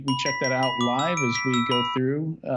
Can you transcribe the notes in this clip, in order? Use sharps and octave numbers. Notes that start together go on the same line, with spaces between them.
B5
B6
B6
B5
D6
E6
D7
B6
E6
B5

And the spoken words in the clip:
we check that out live as we go through